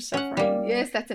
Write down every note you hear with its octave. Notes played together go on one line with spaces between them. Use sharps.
C#4 F#5
G3 A#3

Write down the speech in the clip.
suffering. Yes, that's another.